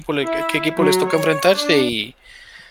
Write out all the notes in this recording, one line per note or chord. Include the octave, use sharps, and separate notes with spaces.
E4
F#3
C#5
D4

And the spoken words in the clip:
equipo, qué equipo les toca enfrentarse y,